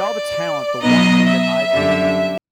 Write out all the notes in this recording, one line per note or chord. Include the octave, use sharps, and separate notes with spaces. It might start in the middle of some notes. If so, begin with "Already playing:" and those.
Already playing: D5
B2 F#3 B3 D#4 D#5
E5
F#2 D3 G3